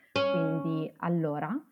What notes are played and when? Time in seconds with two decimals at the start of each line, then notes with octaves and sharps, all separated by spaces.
0.16 C#4